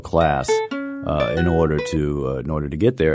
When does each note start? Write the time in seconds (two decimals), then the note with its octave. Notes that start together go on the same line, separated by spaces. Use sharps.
0.21 D#5
0.48 A4
0.71 C#4
1.20 D5
1.37 F#4
1.78 B4